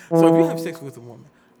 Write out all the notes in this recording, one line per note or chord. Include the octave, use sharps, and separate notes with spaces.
E3